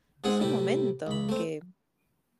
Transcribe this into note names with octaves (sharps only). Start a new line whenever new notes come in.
G#2 G#3 C4 G#4 F#5
A2 C3 G3 E4 G4
C#2 B5
A3 C4